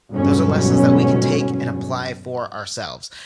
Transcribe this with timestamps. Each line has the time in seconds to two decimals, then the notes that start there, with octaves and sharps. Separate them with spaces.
0.11 G1 E2 G#2 B2 F#3 C#4